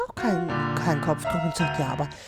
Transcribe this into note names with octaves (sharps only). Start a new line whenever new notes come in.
F4 F#4
A#2 D3 G3
E5 F5 A#5 E6
D2 E5 A#5 G6 D#7 F7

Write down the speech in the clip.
auch keinen keinen Kopf drum und sagt, ja, aber